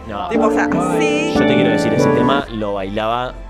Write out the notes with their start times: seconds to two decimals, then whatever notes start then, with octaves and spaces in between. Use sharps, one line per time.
0.34 A#3 D4 A4
0.71 E3 G3 C4
0.93 A4
1.35 G3 A3 C#4 D4 D5 F#5
1.54 E3 G#3 G4
1.96 C#3 B3 D4 A4 B4 C#5